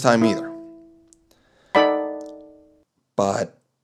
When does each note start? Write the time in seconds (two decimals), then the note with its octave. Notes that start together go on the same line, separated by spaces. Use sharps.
0.21 E4
1.75 D#4 A4 D5 F#5 B5